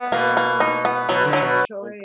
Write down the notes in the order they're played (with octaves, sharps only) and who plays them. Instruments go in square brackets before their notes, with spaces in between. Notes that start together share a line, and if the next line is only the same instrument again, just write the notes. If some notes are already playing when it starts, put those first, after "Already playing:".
Already playing: [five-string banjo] B3
[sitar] B2 [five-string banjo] A#3
[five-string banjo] A#3
D#4
B3
[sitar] B2 [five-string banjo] F#3
[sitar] D3
[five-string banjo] F#3
[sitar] B2